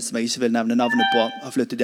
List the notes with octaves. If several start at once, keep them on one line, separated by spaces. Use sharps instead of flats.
A#5
A6
G5